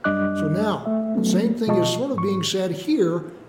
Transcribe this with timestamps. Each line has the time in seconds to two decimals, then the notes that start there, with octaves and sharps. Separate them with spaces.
0.04 F#2 G3 D4 D#5 D6 F#6
0.86 A3 E5
1.15 F#3 A3 B3 C#4
1.67 B2 F3 F4 D#5 A5 C#6
2.14 G#2 C#6